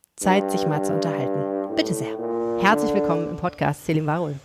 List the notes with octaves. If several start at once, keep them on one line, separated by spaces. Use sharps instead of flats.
G2
G2
A2
A#2
D3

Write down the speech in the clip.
Zeit, sich mal zu unterhalten. Bitte sehr. Herzlich willkommen im Podcast, Selim Varul.